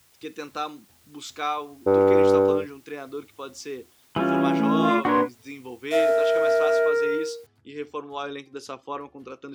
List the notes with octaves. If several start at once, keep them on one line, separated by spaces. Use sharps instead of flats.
G2
E3 G3 C#4 F4
A3
F4
A#2 D4 F#4 A#4 B4 C#5 C6
A#4 E5